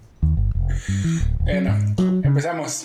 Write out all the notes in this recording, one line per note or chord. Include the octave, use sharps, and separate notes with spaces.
D#2
G1
F1
G2
E3
D1
D#1
F#3
G#2
F#3
C#3